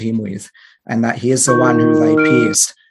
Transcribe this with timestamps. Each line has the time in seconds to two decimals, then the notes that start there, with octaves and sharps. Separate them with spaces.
1.47 D#3 F4 C#6 G6
2.17 F6 D7